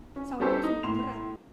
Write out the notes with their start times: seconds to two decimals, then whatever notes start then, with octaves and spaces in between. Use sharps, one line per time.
0.16 C#4
0.40 G3 B3 C#4 G4 A4 C5
0.63 D#4
0.83 A2 C6 F7